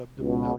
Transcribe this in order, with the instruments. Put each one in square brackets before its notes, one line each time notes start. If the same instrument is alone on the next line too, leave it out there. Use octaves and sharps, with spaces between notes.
[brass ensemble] C#2 B2